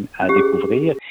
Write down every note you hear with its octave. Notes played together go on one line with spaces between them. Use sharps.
C#4
G4
G#4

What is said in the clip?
à, découvrir.